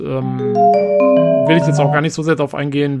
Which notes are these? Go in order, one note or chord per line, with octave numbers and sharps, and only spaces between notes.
G3
G#4
F5
D5
C4
E3
A#5
D3
F#5